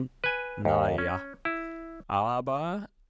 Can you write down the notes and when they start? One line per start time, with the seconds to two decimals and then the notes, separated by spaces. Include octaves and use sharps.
0.24 B4 G#5
0.65 D#2
0.98 C#4
1.45 E4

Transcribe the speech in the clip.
naja. Aber